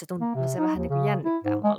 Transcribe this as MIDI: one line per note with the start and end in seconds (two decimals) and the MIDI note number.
0.21 0.32 58
0.35 0.56 48
0.57 0.74 63
0.76 0.88 39
0.89 1.15 49
1.25 1.38 64
1.44 1.57 44
1.64 1.71 56